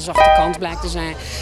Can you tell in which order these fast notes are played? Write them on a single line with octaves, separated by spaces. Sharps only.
B5 D#5 G5